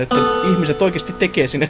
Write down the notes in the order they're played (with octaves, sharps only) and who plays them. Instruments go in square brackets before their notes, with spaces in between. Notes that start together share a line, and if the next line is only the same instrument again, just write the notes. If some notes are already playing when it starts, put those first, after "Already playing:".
[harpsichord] B3 A4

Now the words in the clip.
että ihmiset oikeasti tekee sinne